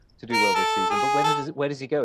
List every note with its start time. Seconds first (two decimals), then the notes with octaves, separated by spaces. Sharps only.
0.33 A#4
0.55 A4
0.90 G#4
1.24 A4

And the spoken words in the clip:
to do well this season. But when does where does he go?